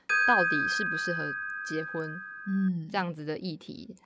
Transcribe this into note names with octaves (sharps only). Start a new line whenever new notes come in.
D#6 G6 G#6 D#7